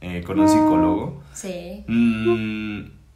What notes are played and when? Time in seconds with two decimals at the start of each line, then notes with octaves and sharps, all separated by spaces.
0.35 D#4
2.25 F4